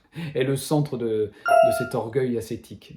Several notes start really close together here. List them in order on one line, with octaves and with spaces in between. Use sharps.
F6 F5 E5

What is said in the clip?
est le centre de, cet orgueil ascétique.